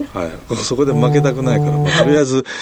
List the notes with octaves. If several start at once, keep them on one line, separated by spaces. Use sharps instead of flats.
D3
D3
E3